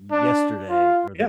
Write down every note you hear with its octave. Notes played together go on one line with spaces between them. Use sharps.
D4
F4